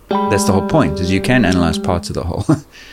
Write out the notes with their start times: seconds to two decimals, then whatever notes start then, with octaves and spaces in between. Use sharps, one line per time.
0.11 G3 G#3 G5 B5